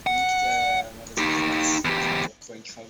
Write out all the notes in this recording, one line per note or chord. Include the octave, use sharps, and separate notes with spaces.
F#5
D#4 G4
E2 G4